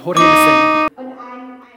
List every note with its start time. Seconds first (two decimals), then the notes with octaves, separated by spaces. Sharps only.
0.17 D#4 D6